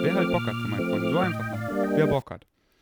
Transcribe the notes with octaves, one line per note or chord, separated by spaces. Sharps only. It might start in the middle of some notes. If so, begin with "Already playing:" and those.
Already playing: F3 A3 C4 D6 F6
A#2
F3 A3 C4
A2 D#5 G5
D5 F5
G3 A#3 D4
D#5 G5